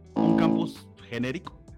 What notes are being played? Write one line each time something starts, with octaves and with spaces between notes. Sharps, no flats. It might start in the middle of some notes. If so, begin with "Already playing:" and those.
A1